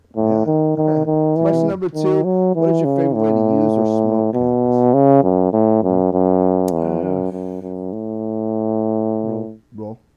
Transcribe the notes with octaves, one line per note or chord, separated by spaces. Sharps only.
A2
D#3
D#3
D#3
E3
D#3
F#3
E3
C#3
A2
B2
C#3
F#2
A2
F#2
F#2
E2
F#2
F#2
F#2
A2